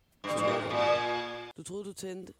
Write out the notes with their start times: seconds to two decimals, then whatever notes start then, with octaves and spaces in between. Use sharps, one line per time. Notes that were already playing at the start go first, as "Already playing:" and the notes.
0.24 G2
0.37 G2
0.48 A2
0.70 A#2